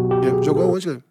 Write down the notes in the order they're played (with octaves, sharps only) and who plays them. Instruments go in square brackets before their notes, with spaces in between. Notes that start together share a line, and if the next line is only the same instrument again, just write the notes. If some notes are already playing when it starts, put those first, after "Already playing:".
Already playing: [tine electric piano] B2 F#3 B3 F#4 G4
G4
G#4
A4